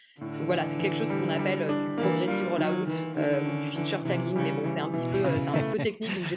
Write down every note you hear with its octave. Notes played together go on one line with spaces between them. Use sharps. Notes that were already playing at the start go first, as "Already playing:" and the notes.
A2 D3
E3
E3
G3
G3
D4
E3 A#3
G3 F4
D#3 F#3
D#3 E3
D3 D#3
C#4
D3 E3
C3 E3
C#3 G3
E3
B2 E3
C#3
A3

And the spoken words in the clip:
Donc voilà, c'est quelque chose qu'on appelle euh, du progressive rollout euh, ou du feature flagging, mais bon, c'est un petit peu, euh, c'est un petit peu technique, donc j'ai